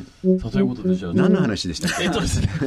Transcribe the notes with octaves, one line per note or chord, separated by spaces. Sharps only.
F#3
G3
F#3
F#3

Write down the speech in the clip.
さあということでじゃあ何の話でしたっけ？えっとですね